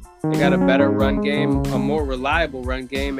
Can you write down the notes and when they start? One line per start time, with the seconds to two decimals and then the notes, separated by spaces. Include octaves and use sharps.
0.24 D#3
0.43 F#3
0.61 C#4
0.80 G#2
0.99 G#3
1.17 G#3
1.37 C#3
1.55 C#3
1.74 G#3